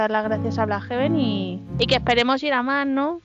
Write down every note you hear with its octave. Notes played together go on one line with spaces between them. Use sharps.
G2 E3 A3 C#4
A2 F3 A3 C#4
C#2 C3 F3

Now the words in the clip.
dar las gracias a Black Heaven y, y que esperemos ir a más, ¿no?